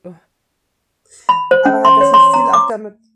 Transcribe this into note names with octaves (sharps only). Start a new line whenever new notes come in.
B5
C5
C#4
C6
C#5
C6
A#5
D6